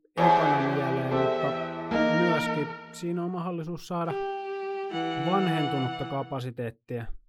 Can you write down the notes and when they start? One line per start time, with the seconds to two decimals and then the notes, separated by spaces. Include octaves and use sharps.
0.17 E2 G4 C5 C#5 A5
1.11 G4 A4 C5 E5
1.91 A#3 D#4 A#4
4.07 G4
4.91 E3 F#5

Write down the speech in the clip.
ekana mieleen, mutta myöskin siinä on mahdollisuus saada– vanhentunutta kapasiteettia